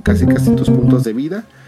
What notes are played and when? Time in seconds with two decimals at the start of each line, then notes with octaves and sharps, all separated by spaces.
0.07 F2 G#3
0.22 C3
0.28 C4
0.37 C3
0.47 A#3
0.53 C3
0.67 C3 A#3
0.83 C3
0.88 C4